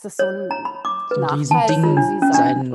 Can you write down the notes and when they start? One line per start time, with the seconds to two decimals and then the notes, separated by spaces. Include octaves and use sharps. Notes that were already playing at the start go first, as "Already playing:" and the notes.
0.19 C#5
0.51 A#5
0.65 B5
0.85 D6
1.11 B4
1.51 A5
1.69 C#5
1.84 F4
1.97 D4
2.22 C#4
2.34 D4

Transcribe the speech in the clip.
das so ein, so ein Nachteil für sie sein, sein